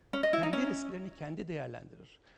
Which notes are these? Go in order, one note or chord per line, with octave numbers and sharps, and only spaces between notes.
C#4
D#5
E4
D#4
C#4